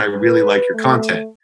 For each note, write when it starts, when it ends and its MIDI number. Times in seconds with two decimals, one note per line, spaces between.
0.13 0.71 71
0.74 1.26 57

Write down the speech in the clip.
I really like your content.